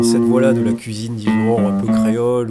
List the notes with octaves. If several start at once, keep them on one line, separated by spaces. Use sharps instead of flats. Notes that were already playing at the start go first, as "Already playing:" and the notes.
Already playing: A#2
A2
G2
A2